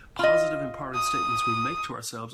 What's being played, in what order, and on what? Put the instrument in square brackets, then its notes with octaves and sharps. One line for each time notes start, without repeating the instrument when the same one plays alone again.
[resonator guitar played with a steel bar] F4 D#5
[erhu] D#6